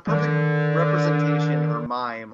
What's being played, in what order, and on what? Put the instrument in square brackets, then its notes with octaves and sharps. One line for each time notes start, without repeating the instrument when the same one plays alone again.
[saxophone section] D3 [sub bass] D#3